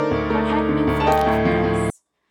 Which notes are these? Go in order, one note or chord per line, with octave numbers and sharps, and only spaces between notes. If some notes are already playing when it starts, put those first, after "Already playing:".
Already playing: D3 A3 D#4 A4 A#4 C5 D5
D2
A3 A#4
D#4
D3
D2
A5
A3 D#5 G5
A2
F3
A2